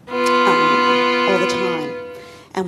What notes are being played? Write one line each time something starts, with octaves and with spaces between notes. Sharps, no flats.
B3 F4